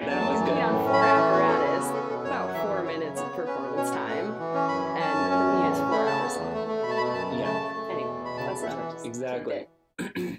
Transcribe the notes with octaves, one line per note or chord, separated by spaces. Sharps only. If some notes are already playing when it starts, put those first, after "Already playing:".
Already playing: E2
F#3 A5
F#2
E3
F#2
A2
C#4
B5
A3 A5
E3
E2 F#4
C#4 A4
F#4
C#3 E4
B3 F#4
C#4 A4
B2 A4
F#2 C#5
F#3
F#5
E3 E5
F#2
C#3 C#5
C#3
B3 C#5
B3
C#4 B4
B2
C#4 C#5
A2 F#5
A3 F#5
B2
E3
C#4
F#2 B5
E3
C#4 A5
F#2
C#4
E2
A2
C#4
A3 B5
C#3 A5
B3
E2
A3
A3
B2 B5
A5
B2 B5
F#2 A5
C#3
A3 A5
A3
A3
B2
E2
B2 B5
C#3 A5
E2
E5
E3 F#5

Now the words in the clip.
Yeah, then it you was compete good. on four apparatus, about four minutes of performance time, and the meet is four hours long. Yeah, Anyway, that's another just Exactly.